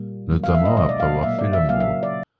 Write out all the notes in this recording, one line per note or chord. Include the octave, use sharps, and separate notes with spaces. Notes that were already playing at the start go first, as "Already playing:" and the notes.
Already playing: A#2 G3 A#3
D#3 F#3 A#3
F5
E5
D#5
B2 G#3 D#5
D5
F5
A#2 F#3 A#3 E5
D5
E5
C#3 F#3 A#3 F5
E5
D5